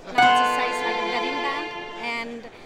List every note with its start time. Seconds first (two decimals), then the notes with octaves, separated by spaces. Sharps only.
0.18 B3 F4 G#4 A4 C5 F#5